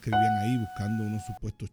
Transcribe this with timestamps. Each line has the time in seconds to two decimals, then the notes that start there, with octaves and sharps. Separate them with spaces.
0.13 F#5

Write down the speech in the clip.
que vivían ahí buscando unos supuestos